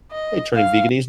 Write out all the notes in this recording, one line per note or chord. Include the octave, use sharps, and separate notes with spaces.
D#5
F5